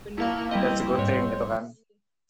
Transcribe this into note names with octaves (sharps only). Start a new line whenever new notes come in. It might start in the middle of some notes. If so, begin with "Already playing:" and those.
A#3 E4 A5 C#6
G3 C4 E4 D#5
G#2 C#5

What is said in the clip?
Benar. That's a good thing gitu kan